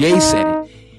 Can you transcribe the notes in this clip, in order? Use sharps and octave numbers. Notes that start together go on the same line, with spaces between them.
D#4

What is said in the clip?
Ye said it,